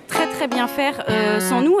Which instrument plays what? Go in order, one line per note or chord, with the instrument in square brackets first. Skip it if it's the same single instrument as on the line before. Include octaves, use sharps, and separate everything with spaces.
[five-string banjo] C4 G#4 A4
C#4 F4
[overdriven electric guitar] F#3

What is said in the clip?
très très bien faire euh, sans nous.